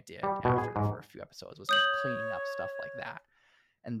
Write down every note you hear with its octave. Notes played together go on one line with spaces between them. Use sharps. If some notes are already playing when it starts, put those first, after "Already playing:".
G3
B2
G#4
G#2
C#5 D#6 G6 F#7